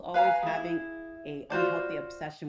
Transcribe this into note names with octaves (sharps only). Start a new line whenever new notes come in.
B4 F5 G#5 A#5
E4 G#4
F4 F#4 C5 D5